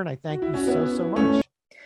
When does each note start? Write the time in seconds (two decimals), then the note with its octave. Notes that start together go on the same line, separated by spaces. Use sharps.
0.30 F#4
0.42 E4
0.54 C#4 F#4
0.67 B3 E4
1.16 A3 C#4